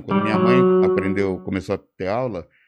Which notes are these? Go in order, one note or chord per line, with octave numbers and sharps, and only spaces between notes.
G3
F#3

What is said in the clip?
Quando minha mãe aprendeu, começou a ter aula,